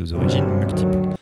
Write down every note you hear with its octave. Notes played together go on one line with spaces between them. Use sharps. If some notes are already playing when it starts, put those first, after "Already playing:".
G1 F#2 C3 F#3 G3
D2 D#3 F#3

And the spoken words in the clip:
aux origines multiples.